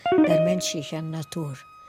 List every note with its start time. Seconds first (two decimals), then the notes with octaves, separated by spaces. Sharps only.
0.06 F5
0.12 F#4
0.18 D#4
0.24 D5
0.30 D#5